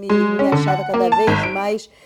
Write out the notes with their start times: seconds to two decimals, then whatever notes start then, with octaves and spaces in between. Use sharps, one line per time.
0.09 G#3
0.39 C#4
0.52 D3
0.68 F#5
0.94 A#3
1.12 A5
1.27 G#1
1.43 D7